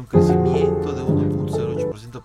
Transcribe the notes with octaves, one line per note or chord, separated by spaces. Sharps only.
F2 D3 F3 G#4
F#4
G4
A4
G#4
G2 D3 F3 G#3
A4
B4